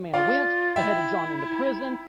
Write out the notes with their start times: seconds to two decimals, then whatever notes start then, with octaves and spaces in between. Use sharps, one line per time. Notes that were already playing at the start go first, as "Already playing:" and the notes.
0.14 F4 D5 F5
0.76 E4 E5 G5